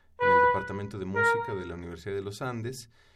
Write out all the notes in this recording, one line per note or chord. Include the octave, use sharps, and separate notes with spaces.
B4
A#4